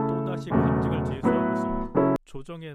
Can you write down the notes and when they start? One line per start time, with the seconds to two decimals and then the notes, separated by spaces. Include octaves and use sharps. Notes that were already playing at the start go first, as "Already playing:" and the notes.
Already playing: C#3 A3 E4 A4
0.50 E1 E2 C#3 F#3 A3
1.23 A2 F#3 B3 E4 B4
1.94 C#3 F#3 C#4 E4 A4